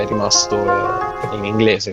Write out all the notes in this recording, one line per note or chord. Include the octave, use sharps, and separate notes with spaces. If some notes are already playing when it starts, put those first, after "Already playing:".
Already playing: G#3 C4 F4 G#4
C5
F4
F4
F4
F#4
G#4